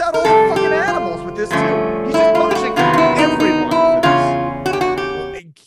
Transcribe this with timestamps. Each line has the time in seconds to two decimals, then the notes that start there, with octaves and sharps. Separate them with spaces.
0.14 A#4
0.24 F2 C3 G3 A4
0.56 G4
0.88 F4
1.51 G2 D3 F3 A3 C#4
2.14 E4
2.35 F4
2.51 G4
2.55 F#4
2.76 E2 C3 D#3 F#3 B3 F4
2.93 F4
2.98 E4
3.19 D#4
3.40 D#4
3.71 E4
4.03 E2 C#3 C#4 F4
4.66 F#4
4.73 G4
4.81 F#4
4.98 G4